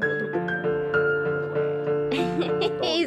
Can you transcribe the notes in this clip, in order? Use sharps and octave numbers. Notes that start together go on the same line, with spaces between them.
D3 G#6
F3
G6
D3
D3 F6
D3
D3
D3
F3
D3